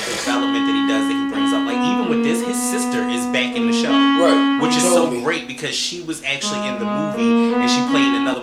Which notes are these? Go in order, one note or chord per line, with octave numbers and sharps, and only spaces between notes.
C#4
C#4
B3
A#3
B3
A#3
C#4
C#4
B3
G#3
G#3
A#3
B3
C#4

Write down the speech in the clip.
development that he does that he brings up. Like even with this, his sister is back in the show. Right. Which You is so me. great because she was actually in the movie and she played another